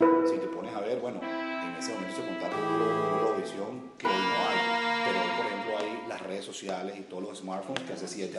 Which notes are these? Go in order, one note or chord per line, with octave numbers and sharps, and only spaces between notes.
E4 B4
C4 E4
E4
A2 E3 G4 G#4
A#3 B4